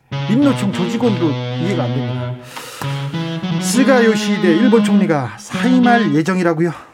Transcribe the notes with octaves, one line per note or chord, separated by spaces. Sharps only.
C#3
B2
A#2
B2
C#3
E3
F#3
E3
F#3
G#3
F#3
G#3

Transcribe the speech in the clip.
민노총 조직원도 이해가 안 됩니다. 스가 요시히데 일본 총리가 사임할 예정이라고요?